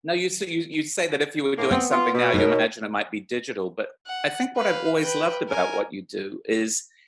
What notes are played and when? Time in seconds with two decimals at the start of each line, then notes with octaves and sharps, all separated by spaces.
1.58 A2 A#3
1.71 B3 C4
1.92 F4
2.13 B2
2.34 D#4 A#4 C#5
4.07 F#5
4.56 B4 F5
5.00 B4 G5
5.48 A#4 G#5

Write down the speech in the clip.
No, you you you say that if you were doing something now, you imagine it might be digital. But I think what I've always loved about what you do is